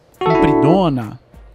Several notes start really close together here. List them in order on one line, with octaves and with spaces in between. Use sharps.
F#4 A4 E5 E4 D4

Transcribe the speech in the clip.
compridona,